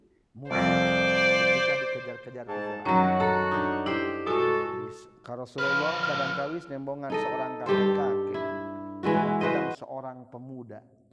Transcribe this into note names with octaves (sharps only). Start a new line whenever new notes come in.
C2 F2 C5 D5
G#2 A5
F#2 D#3 F#3 C#4 F#4 C#5
A4 A#5
D4 D#4
E4 G4 C5
B2 G#3 F#4 A4 G#5
F3 B4 F6
D#4 A4 D#5
G2 G4 A4 C5
E4
E3 G#3 E4 F#4
F#4 B4 C5 D#5